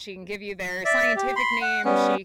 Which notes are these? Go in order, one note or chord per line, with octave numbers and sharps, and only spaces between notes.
D5 E5
G4
B5 C6
F#5
G3 B3 C#4